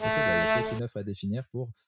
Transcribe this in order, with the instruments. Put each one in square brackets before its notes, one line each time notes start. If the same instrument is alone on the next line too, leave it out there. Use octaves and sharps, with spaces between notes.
[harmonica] A3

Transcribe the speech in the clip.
Ok, bah il y a peut-être une offre à définir pour